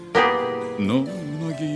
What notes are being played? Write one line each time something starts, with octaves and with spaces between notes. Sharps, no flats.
A#3 B3 G4 G#4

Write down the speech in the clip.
Но многие